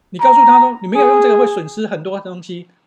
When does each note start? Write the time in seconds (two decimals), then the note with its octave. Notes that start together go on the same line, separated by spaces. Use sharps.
0.20 A#5
0.95 G#4